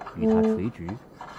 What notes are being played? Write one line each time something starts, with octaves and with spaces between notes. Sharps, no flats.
A3